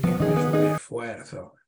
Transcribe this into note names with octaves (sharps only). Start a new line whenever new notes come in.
F3 B3
D#3 D#4 G#4
B3
D#4 G#4